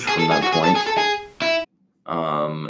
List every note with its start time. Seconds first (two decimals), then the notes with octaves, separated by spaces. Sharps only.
0.08 G#4
0.19 A4
0.31 G#4
0.43 F#4
0.53 G#4
0.64 A4
0.75 G#4
0.86 A4
0.97 G#4
1.42 E4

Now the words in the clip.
from that point um,